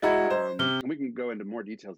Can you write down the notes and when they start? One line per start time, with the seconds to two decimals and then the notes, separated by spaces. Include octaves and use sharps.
0.02 G#3 E4 F#4 D#5 A#5 G#6
0.30 C5
0.59 C3 F6 G7